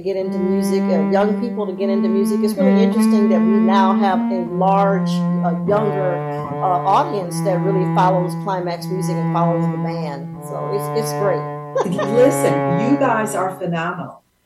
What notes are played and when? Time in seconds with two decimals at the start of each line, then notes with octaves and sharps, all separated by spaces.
0.22 G3
1.78 A3
2.56 G3
2.95 A3
4.13 A#3
4.52 F3
5.69 D3
6.47 D3
7.25 E3
8.82 E3
10.37 D3
11.94 C#3